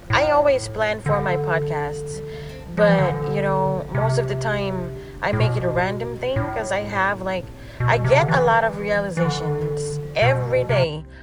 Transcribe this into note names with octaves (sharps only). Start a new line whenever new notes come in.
A2
D3
F3
E3
D3
C3
A2
B2
A2
B2
C3
D3
E3
E3
D3
B2
C3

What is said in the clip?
I always plan for my podcasts, but you know, most of the time I make it a random thing because I have like I get a lot of realizations every day,